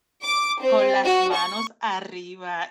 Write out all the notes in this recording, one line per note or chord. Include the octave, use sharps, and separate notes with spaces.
D6
C4
F#4
C#6